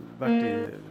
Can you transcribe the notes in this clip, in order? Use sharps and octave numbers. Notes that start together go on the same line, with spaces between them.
A#3